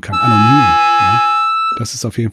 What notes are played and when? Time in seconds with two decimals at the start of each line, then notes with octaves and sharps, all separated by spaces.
0.13 G#5 E6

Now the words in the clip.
kann, anonym. Ja. Das ist auf jeden